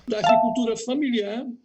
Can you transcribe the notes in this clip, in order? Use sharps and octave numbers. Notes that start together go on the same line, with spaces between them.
E5 F5 A5